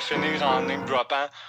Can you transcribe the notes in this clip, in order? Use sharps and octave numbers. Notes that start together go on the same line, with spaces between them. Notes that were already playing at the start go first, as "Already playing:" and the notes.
Already playing: B4 B5
G#1 F#2 D#3 F#3
G#1 F#2 D#3 F#3 A#4 A#5
A#2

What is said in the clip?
finir en name droppant